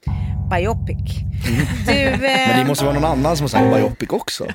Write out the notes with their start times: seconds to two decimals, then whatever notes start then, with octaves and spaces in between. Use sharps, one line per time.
0.07 G#1 C#2 F#2
2.78 B1 G#3 E4
3.55 A#2 F#3 C4 G4 A#4 G5 A5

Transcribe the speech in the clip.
Biopic. Du, eh, Men det måste vara någon annan som har sagt biopic också.